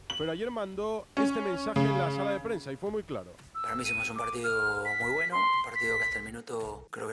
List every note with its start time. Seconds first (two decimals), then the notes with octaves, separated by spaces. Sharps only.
0.10 F#7
1.17 C#4
1.76 C#3
3.55 E6
3.85 D#7
4.16 D6
4.44 F6
4.85 B6
5.32 C6
5.75 B6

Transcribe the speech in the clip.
pero ayer mandó este mensaje en la sala de prensa y fue muy claro. Para mí hicimos un partido muy bueno, un partido que hasta el minuto creo que